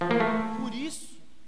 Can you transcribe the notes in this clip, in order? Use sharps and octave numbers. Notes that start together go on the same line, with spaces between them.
F3
A#3
A3